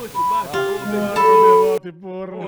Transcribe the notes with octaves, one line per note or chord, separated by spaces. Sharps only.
B5
F4 G4
G#3
A4 B5